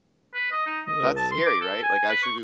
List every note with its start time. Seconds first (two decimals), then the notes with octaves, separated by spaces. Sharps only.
0.34 B4
0.52 D#5
0.66 D#4
0.87 D#5
1.17 A5
1.32 C6
1.46 D6
1.61 A4
1.83 G#5
2.09 B4
2.23 C#6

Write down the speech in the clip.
That's Uh, scary, right? Like I should be